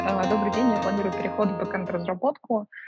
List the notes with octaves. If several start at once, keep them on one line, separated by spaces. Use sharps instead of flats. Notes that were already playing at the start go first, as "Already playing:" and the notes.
Already playing: F2 F3 F4
A#3
C4
A#3
A#3 D#4
F2
D#4
A#3
G#4
F2
G#3
G#3
G#3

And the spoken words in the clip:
А, добрый день, я планирую переход в бэкэнд-разработку